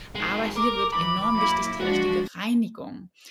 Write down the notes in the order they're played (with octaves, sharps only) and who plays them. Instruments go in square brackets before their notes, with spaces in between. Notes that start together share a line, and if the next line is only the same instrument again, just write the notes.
[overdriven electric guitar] D#3 G#3
[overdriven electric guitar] A#4 [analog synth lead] D6
[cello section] E3 [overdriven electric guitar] B5
[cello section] F#3 A#3 E4
[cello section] F3 G#3 D4 [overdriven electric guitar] F#4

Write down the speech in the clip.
Aber hier wird enorm wichtig die richtige Reinigung.